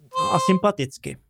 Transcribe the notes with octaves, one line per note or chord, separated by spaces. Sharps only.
C5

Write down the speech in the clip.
a sympaticky.